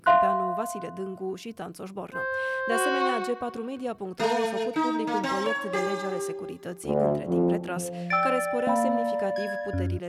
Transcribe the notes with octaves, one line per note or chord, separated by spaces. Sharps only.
E5 F5 C6 F#6
C5
F#4
A3
D#4
A#3
C4
C#5
G4
D2
F2
F3
D5 G5 E6 A6 D7
A#3 F5 B5
G#6
F#2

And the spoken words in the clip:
Câmpeanu, Vasile Dângu și Tanțoș Bornă. De asemenea, G4media.ro a făcut public un proiect de lege ale securității între timp retras, care sporea semnificativ puterile